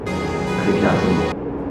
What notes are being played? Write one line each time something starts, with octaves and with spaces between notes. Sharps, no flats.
E2 D#3 F#3 G#4
B4
E2 D#3 F#3 F#4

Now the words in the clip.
Привязаны.